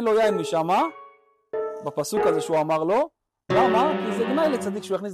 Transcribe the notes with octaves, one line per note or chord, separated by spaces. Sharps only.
G#4 A4
C#6
A4 D#5
G#4 A#4 F#5
G2 F#3